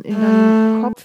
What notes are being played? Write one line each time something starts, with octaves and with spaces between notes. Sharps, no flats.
A3